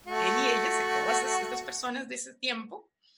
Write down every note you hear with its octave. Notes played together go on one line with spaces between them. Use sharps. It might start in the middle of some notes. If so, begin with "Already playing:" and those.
A3 F#4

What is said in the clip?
él y ellas, todas estas personas de ese tiempo,